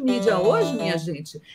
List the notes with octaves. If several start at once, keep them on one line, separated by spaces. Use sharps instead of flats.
G3
E3
E3
D4
E3